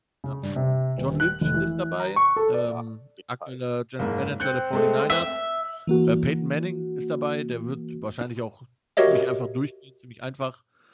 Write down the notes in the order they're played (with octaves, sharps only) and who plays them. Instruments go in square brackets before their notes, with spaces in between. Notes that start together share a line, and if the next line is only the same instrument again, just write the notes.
[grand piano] C#3
G2
C3
D#1
F#6
F1
E3
A#5
C#6
A4
D5
[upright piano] F#1 G#2 [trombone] A#3
[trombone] C4 [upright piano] F#6 G6 C#7
[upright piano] G#3 A3 A4
[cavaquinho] E5 [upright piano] B6
[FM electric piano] E3 A#3 F#4
[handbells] F#4 G4 A#4 C#5 D#5 E5